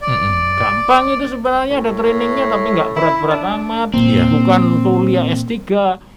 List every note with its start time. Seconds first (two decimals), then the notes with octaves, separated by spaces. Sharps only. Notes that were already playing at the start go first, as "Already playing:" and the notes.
0.01 D5
1.70 A2
2.96 E4
3.29 D4
3.94 A#2 A#3 C4